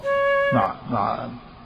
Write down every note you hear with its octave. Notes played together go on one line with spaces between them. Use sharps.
C#5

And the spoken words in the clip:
مع مع